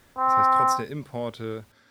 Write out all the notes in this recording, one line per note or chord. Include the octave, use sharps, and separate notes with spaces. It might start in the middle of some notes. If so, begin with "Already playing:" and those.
C4